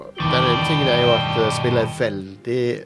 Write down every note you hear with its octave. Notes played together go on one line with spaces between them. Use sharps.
E2 G2 B2 D#3 E3 D5 G5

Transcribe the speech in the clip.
den ene tingen er jo at eh, spillet er veldig